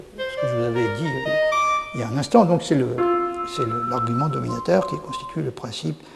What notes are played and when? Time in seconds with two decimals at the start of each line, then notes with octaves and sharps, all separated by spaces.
0.19 C5
0.37 D5
0.75 A#4
1.05 A#5
1.25 D#5
1.52 D6
2.98 F4 E6
4.49 C6